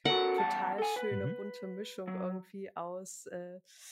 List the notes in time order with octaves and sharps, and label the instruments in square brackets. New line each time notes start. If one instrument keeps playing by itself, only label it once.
[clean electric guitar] F#4 A4 A#4 [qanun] F#5
[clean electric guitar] E2 G3 A5
A4 G#5
B4
F#3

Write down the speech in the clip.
total schöne mhm. bunte Mischung irgendwie aus äh,